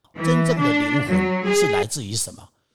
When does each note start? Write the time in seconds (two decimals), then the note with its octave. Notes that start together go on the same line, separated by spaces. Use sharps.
0.15 E3
0.60 D4
1.08 F#3
1.46 G#4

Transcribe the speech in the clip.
真正的灵魂是来自于什么？